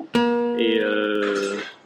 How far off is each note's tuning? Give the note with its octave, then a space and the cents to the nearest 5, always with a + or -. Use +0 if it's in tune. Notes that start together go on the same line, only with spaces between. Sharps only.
A#3 +40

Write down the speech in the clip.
Et euh,